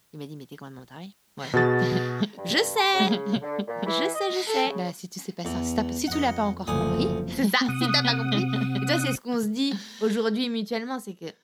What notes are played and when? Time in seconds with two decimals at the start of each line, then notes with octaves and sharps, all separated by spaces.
1.53 B2 F#4 G#4 A6
2.37 G2
2.77 C6
2.93 C#3
3.42 D3
3.67 A#2
3.86 E3
4.15 D#5
4.47 A4
4.70 C#3
5.45 E2
6.08 F2 D#5 F#5
6.67 F#1 D2 F3 G#5 D#6
7.68 C3 F#5 D#6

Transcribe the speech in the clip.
Il m'a dit, mais t'es complètement taré. Ouais. je sais, je sais, je sais. Là, si tu sais pas ça, si, si tu l'as pas encore compris, C'est ça, si t'as pas compris. Et toi, c'est ce qu'on se dit aujourd'hui mutuellement, c'est que